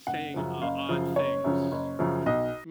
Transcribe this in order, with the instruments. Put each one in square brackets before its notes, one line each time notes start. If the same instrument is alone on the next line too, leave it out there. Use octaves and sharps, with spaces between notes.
[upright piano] F#1 F#5
F#2 C#3 F3
F#1 F5
F#2 C#3 F3
F#1 C#5
F#2 C#3 F3
F#1
F#2 C#3 F3
B1 D#5